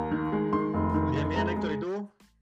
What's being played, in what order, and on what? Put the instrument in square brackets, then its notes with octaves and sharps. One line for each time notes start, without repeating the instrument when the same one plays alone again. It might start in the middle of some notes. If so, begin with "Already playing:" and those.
Already playing: [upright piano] D#2 A#5
D#3
G#3
D#3 C6
F1
D#3
F1
G#3 A#5
G#3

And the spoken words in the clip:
bien, bien Héctor, ¿y tú?